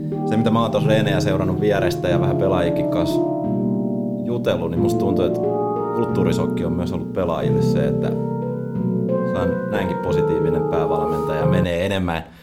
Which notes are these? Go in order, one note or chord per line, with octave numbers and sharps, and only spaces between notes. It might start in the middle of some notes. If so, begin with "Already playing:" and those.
Already playing: D#3 G3 A#3
G4
C3 D#3 G#3
F#4
F4
F4
C#3 F3 G#3 E4
D4
D4
E4
D#4
E4
F4
B2 G3 A#3
A#2 F3 A3 F4
E4
D4
F#4
G#4
A#4
B2 F#3 A3
C3 E3 G3 A#3 A4
A#4
B4
B2 F#3 A3
C5
B4
A#4
D#3 G#3 A4
G#4
G#4
A#4
C3 D#3 F#3 C5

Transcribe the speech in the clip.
Se, mitä mä oon tuossa Reneä seurannut vierestä ja vähän pelaajikin kanssa jutellut, niin musta tuntuu, että kulttuurisokki on myös ollut pelaajille se, että saan näinkin positiivinen päävalmentaja menee enemmän